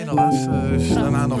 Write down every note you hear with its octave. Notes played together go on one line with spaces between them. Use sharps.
D3
G5
C3
E1
E2
B1
B2